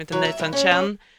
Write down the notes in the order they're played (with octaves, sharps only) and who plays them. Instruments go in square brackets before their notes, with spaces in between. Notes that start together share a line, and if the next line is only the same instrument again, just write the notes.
[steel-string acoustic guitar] F#3
E5
G2
C#4
C#4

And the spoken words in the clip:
heter Nathan Chen